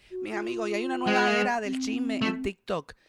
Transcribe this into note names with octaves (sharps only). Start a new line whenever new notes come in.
F#4
F4
G#3
C4
A3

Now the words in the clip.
Mis amigos, y hay una nueva era del chisme en TikTok.